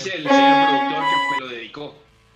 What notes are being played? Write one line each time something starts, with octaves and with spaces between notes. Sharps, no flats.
C#4
B5